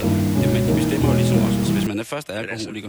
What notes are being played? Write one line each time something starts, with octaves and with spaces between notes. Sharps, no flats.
G2 D#3 A#3 E4
C#2 B2 G#3 C#4
E3 A#3 D#4 A#4
E2 B2 G#3 C#4 G#4
G3 A#3 E4
E3 G3